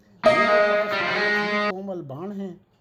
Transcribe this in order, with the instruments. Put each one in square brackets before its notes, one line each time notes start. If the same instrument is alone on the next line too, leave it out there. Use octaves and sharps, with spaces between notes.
[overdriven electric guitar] A#3 [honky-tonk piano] D#5
[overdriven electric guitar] G#3
G3
F3
G3
G#3